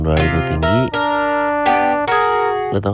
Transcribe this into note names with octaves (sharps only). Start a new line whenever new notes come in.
C3 F4
A#4 E5
D4 A#4
B3 G4
F#4 G#4 A#4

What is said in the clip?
dolar itu tinggi lo tau